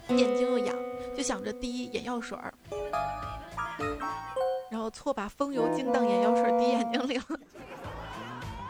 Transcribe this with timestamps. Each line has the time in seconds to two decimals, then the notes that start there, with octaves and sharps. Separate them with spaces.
0.09 B3 C4
2.72 G#4 D5
2.93 E5 F5 G#5 D6 D#6
3.57 A#5 B5 D6 D#6 F6 G#6
3.79 D4 A4 F5 D#6 E6 A#6
4.00 G5 A#5 C#6 E6 G6
4.36 C5 F#5
5.55 E3 D#4 F4
5.85 A#3 B4